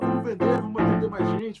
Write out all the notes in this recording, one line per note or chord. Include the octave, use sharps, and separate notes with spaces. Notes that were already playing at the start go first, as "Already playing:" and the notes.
A2 F3 C4
A2 F3 C4
A#1 A2 F3
A2 F3